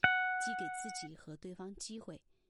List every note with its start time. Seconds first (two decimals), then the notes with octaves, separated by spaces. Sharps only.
0.04 F#5